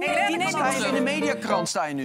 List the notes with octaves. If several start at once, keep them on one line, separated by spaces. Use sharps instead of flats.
G2 D5 F5
D3 A3 C4
G2 C5 E5
C5
D3 A3 C4 A#4 D5
A2 A#4 D5
E3 A3 C5 E5